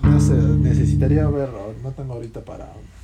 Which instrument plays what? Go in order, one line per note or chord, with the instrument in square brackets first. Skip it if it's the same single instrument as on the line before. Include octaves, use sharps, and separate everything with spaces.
[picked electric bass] D2 G#2 D3